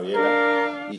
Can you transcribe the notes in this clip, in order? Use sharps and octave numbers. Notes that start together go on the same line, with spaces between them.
D4 A#4 F5